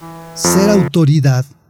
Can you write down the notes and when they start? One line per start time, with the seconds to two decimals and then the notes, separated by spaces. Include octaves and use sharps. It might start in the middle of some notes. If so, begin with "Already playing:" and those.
Already playing: E3
0.44 F2 F3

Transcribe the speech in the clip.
Ser autoridad